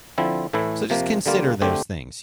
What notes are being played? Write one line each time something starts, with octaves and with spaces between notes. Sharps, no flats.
D3 F3 C4 E4
A2 E3 A3 E4
C3 F3 A#3
D3 G3 A#3 F4
D3 A3 C4 G4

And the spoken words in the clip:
So just consider those things.